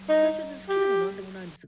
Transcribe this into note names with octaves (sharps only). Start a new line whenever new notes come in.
D#4
G4